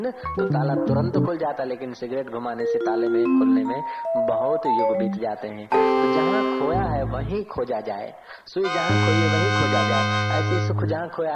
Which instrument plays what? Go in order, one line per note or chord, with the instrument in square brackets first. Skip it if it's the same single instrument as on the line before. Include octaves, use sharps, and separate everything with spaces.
[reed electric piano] D#2 C#6
F#3 G4 B4 F6
D3 E4
D4 E4 C5
F#2 C3 A3
C3 F#3 D4 A4
[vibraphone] A#4
F4
F4
C4
A#5
E5
A5
C#5
G3
[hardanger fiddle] C4 [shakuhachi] G4 [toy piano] A4 A5 [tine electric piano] G5
[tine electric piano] A#1 A2
[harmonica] C5 F#5 D#6
[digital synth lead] G#2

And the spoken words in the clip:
ना तो ताला तुरंत खुल जाता, लेकिन सिगरेट घुमाने से ताले में, खुलने में बहुत युग बीत जाते हैं। तो जहाँ खोया है, वहीं खोजा जाए। सुई जहाँ खोई है, वहीं खोजा जाए। ऐसे सुख जहाँ खोया